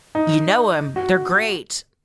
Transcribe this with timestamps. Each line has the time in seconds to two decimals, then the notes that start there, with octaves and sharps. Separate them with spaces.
0.15 D#4
0.96 F#4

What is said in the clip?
you know them, they're great,